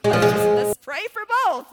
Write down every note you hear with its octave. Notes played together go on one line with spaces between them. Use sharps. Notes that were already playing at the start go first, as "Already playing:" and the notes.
G#3
F3
G#3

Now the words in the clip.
Let's just let's pray for both.